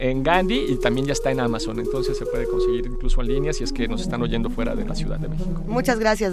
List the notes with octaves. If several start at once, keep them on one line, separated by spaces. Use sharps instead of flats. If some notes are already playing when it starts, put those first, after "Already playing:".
C#4
F#4
G#4
F#4
G#4
G#4
A#4
A#4
A#4
D#4
E4
F#4
G#4
F#4
G#4
B4
A#4
F#4
G#4
F#4
C#4
B3
A#3
F#3
D#3
E3
F#3
B3
B3
A#3
G#3
D#3
D#3
D#3
F#3
E3
D#3
E3
F#3